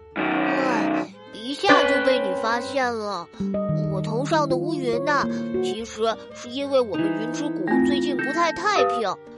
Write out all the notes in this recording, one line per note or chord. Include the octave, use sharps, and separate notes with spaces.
F#2 D#3
C4 C#4 B4
G3
D#5
D#3
E4
F4
C#5
A#3
F#4
E3 D#4
A3 C4 F4 A#6
A4 G6 A#6
G4 B4 F5 D#6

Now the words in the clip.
哎，一下就被你发现了！我头上的乌云呐，其实是因为我们云之谷最近不太太平。